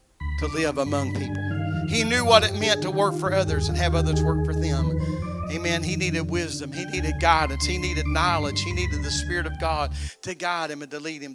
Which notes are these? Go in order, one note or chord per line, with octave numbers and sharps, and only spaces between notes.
D2 B5
D3 D6
D3
G2 B5
D3
G#5
G2
D#3 F5
F2
F5
F2
G2 D5
F4
G2 G4
D3 G#4
D#3 G4
D#3 F4
G2 G4
D#2 G#4
D#2 F4
D#3 G4
D#2 G#4
D#2
D#3
F2 B4
F2 C5
F2 D5
D5
F2 D#5
D#3
F2
D3
D3
D3
D3 G5
D2 G#5
D2 C6
D2
D3
D2
D3 D6
G2 C6
G2 C6
D2 B5
D3
G#5
D2
D2 G5
D2
D2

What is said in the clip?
to live among people. He knew what it meant to work for others and have others work for them. Amen. He needed wisdom. He needed guidance. He needed knowledge. He needed the Spirit of God to guide him and to lead him.